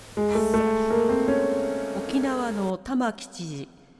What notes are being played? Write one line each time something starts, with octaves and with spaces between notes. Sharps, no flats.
G#3
A3
A3
A#3
C4
C#4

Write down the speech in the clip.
セッション沖縄の玉城知事。